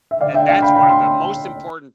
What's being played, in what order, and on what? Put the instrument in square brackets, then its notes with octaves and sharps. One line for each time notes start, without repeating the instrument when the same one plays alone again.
[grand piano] E5
[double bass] D3 [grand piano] D5 F5
[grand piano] E5 G5
D5 F5
G5 B5
G5 B5
C6